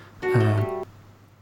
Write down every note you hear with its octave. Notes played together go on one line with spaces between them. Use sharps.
D4 F#4
A3
G3